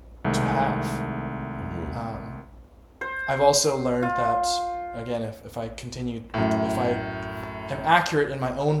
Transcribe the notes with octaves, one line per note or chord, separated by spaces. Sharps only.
C2 D#3 G#3 A3 C4
C5
F4
F#2 A2